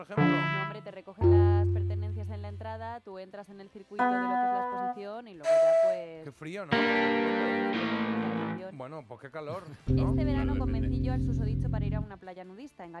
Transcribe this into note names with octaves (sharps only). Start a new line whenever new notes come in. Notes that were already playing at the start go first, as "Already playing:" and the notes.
D3 F3 E4
F#2 F4
B3
E5
G3 A#3 D4
A2 E3
F1 A#1 C3